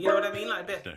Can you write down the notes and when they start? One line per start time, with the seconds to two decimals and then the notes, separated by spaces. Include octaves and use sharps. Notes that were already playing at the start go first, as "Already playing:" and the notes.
0.05 E4 F#4 D5 D#5 D#6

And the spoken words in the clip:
You know what I mean? Like a bit No.